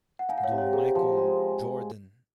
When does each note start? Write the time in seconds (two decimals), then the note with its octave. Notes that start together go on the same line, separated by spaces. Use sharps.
0.19 F#5
0.29 D#4 F5 G#5
0.38 F#5
0.43 C#5 F5
0.51 C3
0.58 C#5
0.73 D#4 G#4
0.95 F3
1.17 G#3